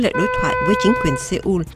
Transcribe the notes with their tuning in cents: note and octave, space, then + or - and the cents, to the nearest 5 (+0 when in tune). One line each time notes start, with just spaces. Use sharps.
B4 +35